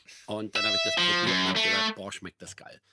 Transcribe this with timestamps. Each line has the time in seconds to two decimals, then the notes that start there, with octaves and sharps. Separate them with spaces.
0.56 E5
0.98 F3
1.27 F#2
1.56 A3